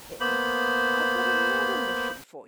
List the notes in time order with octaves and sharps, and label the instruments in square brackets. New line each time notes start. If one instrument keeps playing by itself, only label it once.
[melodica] A#3 B3 C5 B5